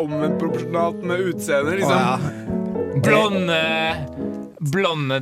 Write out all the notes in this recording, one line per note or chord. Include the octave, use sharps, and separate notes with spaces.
D#5
F#3 A3
B4
B2 A4
G#3
B2 B4
G#3
A2 B4
F#3 A3
A2
F#3 A3
F#2 A4
B4
E3 A3 C#5
B4
F#2 C#5
E3 A3
E2 D#5
C#3 E3 G#3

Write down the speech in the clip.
omvendt proporsjonalt med utseende. Å, Liksom. ja. Blonde Blonde